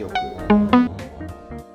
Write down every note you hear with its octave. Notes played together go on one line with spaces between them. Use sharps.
F#5
G#3
B3